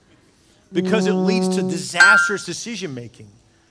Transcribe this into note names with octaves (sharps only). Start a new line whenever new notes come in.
F#3
F6 G6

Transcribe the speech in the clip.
Because it leads to disastrous decision making.